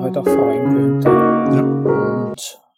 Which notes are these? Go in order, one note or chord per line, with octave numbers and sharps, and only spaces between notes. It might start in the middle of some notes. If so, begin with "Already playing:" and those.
Already playing: F#3
C#4 G#4
C#3
A#3 D#4 F#4
C#3
G#3 F#4 A#4